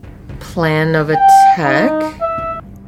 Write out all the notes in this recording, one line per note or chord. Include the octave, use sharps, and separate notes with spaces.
G5
D#4
E5